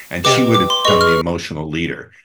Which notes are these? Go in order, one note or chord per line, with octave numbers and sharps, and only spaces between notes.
G4 B4 D#5 G5 D6
D6
C6
G#4 B4 D#5 C#6
F6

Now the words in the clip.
And yeah. she would have become the emotional leader.